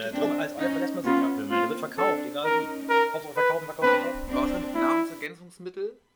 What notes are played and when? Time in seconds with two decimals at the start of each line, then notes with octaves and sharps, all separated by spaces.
0.12 C4 D4
0.58 C#4 D#4
1.05 B3 C#4 F4
1.50 A#3 C4 F4
1.98 C4 D4 A4
2.44 C#4 D#4 A#4
2.89 A#4
3.37 B4
3.82 C4 D4 B4
4.29 C4 D4
4.74 E4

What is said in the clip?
Als Alpha lässt man sie nicht abwimmeln. Da wird verkauft, egal wie. Hauptsache verkaufen, verkaufen, verkaufen. Aber was haben wir? Nahrungsergänzungsmittel,